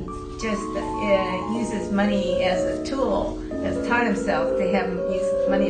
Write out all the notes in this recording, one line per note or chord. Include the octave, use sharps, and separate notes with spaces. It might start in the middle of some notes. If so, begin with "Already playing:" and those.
Already playing: D4 F#4 A4
D6
D6
C#6
A#3 D#4 F#4 A4 C6
A5
C#6
C#6
C6
A#5
G#5
A#3 D4 F4 G#4 D#5
B4
C5
C#5
D#5
A#3 D#4 F#4 A4 E5
A3 C#4 F4 A4 D#5
D5
B4
A#4
B4
C5
D4 G4 A#4
B4
C#5
D5
C#5
C5
C#4 F4 G#4 B4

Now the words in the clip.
just uh, uses money as a tool, has taught himself to have use money